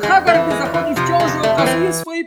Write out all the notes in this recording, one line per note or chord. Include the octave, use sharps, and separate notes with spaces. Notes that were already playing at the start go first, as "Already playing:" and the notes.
F2 G#3
A3
E3
G#3
F2
E3
C3 F3
G#3
F2
A3
E3
C4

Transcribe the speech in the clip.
Hagar, gdy zachodzi w ciąży, okazuje swojej